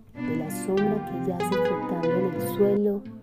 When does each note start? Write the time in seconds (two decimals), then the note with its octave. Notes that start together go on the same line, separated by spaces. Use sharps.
0.14 B2 B3 D4
0.46 B2 G3 D4 F4
0.77 D#2 D#3 G3 B3 F4 G4
1.09 C3 F3 C4
1.40 G2 F3 B3 G#4
1.52 B4
1.65 G#4
1.71 B2 G3 C4 D#4
2.02 C3 F3 B3 D4 F4 B4
2.33 C3 G3 B3 F4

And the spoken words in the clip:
de la sombra que yace flotando en el suelo,